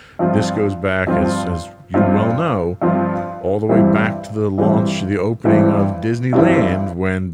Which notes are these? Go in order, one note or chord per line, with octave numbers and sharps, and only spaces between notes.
G2 F3 C4 F4
G2 F3 C4 F4
G2 F3 C4 F4
G2 F3 C4 F4
G2 E3 G3 C4 E4
G2 E3 G3 C4 E4
G2 E3 G3 C4 E4
G2 E3 G3 C4 E4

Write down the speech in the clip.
this goes back as as you well know all the way back to the launch, the opening of Disneyland, when